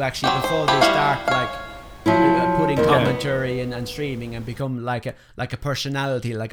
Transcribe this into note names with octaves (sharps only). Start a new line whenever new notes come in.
F#3 C4 G4
C5
F3 E4 G4 B5
G3 E4 F#4 F5
C#5 F5
F3 F#3 E4
F2 D#3 A#3
B3